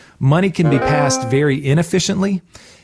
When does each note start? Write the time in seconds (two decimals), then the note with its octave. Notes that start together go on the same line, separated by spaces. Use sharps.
0.64 A#2
0.73 G#3
0.82 C4